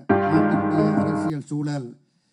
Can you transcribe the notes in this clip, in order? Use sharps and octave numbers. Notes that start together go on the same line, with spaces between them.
G2 F4 G4
D#3 G#3
G2
D#3 G#3
G2